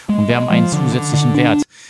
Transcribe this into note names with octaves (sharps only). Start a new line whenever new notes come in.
G#3
G#3
F3
D3
D3
D3
D4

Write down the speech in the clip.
Und wir haben einen zusätzlichen Wert.